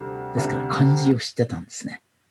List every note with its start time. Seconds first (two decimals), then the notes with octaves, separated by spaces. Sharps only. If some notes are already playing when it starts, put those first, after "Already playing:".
Already playing: D2 C3 G3 D4
0.37 D2 C3 G3 D4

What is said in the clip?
ですから漢字を知ってたんですね。